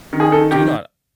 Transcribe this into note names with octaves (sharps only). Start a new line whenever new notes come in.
D#3
G#4
D#3 A4
D#3 G4